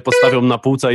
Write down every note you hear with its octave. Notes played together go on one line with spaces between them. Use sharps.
B4